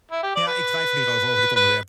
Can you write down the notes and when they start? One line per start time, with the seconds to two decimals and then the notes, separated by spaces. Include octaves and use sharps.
0.12 E4
0.23 G4
0.36 D5
0.48 B4
1.56 B4